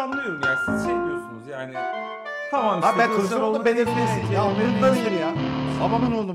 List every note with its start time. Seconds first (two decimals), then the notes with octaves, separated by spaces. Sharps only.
0.12 F6
0.43 F6
0.68 A1
0.85 F4
1.74 E4 F4 G4 F#5
1.93 A3 C6
2.25 D5
2.56 E2 G#3 A3 G#5 D#6
2.82 A#4 B4 D#5 C#6
3.19 G2 A#2 F3 F#3
3.86 B1 A5
4.22 A2
4.48 G3 C5
4.96 E4
5.36 D2 C4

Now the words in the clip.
anlıyorum yani siz şey diyorsunuz yani tamam işte Ha ben Kılıçdaroğlu neyse, belirlemesi. CHP Ya umurumda değil ya. Babamın oğlu